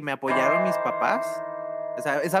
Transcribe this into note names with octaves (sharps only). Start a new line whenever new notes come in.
D#3 E3 C5 D6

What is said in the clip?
me apoyaron mis papás, o sea, esa